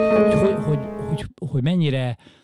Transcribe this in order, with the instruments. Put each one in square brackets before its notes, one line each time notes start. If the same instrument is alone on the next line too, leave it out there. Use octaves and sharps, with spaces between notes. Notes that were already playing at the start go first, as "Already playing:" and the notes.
Already playing: [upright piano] A3 [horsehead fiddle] D#5
[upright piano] A3
G#3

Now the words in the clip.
hogy, hogy, hogy, hogy mennyire